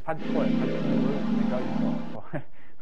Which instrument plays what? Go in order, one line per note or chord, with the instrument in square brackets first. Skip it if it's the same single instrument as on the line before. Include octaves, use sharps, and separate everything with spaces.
[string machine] E3 G3 G#3 A#3 C4 D4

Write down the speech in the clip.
faktisk, tror jeg faktisk kun det er noget, man gør inden for, for,